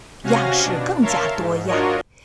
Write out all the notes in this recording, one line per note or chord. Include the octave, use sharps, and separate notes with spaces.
C3 C#4 F#4 F5 G#5 A#6
B2 D4
A#4 C#5 E5 F5 A5 C6
G#2
D4 F4 F#4 A#4 C#5 D#5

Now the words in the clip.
样式更加多样，